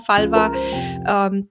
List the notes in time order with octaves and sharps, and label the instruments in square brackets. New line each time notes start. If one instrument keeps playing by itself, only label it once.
[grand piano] C#2 C#3 F3
A#4
C5
F2 C3 F3 G5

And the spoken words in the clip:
Fall war, ähm,